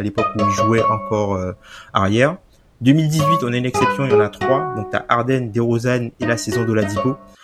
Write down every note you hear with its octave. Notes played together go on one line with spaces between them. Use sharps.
D#5
C#5
C#5
C#5
C#5
G#4
B4
G#4
F#4
D#4
F#4
D#4
C#5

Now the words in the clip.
l'époque où il jouait encore euh, arrière. 2018, on a une exception, il y en a trois. Donc t'as Arden, DeRozan et la saison d'Oladipo.